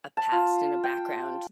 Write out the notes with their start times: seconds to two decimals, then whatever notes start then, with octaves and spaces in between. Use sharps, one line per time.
0.17 A5
0.32 F4
0.83 G5